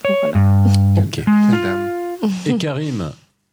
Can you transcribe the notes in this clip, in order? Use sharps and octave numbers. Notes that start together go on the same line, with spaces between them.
C#5
G2
G#3
F4